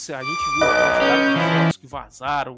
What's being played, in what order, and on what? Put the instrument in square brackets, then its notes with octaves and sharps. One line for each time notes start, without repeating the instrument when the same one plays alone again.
[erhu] D6
[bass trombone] B1 [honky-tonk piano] B4 D#5 F#6
[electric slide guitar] C#4 [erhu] G6
[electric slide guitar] E3 [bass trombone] F3 [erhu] E4